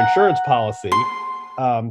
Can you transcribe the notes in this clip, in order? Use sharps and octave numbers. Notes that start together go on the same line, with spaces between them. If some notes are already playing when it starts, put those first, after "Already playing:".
Already playing: F#5 A#5
C6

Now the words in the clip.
insurance policy um,